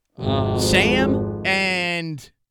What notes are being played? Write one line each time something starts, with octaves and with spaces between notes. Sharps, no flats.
G#1 F2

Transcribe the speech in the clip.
Uh, Sam and